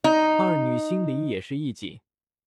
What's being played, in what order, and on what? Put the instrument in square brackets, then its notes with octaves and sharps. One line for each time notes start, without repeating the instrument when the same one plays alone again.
[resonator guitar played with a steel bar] D#4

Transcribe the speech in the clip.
二女心里也是一紧。